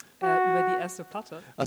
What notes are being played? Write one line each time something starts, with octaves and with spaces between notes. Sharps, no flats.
F#4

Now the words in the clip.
Äh, über die erste Platte. Ach